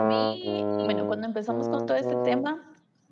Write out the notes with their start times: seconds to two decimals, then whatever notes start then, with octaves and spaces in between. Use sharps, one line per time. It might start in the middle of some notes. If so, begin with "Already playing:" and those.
Already playing: A2
0.45 G#2
1.49 A#2
2.01 B2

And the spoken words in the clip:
a mí, bueno, cuando empezamos con todo este tema,